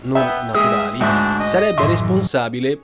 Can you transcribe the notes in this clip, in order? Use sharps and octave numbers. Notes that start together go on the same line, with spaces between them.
B3 B4 E5 G5
G#3 C5 E5 D#6
D2 G#2 D4 E5
D#5
A1 F#2 D#3 E5 C6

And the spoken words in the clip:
non naturali, sarebbe responsabile